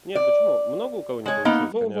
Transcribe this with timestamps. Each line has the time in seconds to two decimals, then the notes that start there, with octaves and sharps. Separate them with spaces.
0.15 D5
1.26 G#3 C#5
1.45 A#3 B3 D#4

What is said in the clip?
Нет, почему? Много у кого не получилось, Ну конечно.